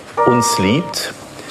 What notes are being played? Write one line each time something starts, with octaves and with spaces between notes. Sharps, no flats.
A#4 D5